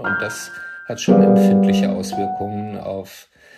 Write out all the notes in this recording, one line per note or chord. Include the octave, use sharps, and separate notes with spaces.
F6 G6
G3 B3 G#4 A#4 D5 F5
F#5